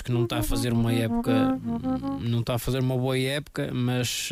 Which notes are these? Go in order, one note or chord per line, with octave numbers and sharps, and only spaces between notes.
F4
D#4
C#4
A#3
C4
A#3
C4
A#3
C4
C#4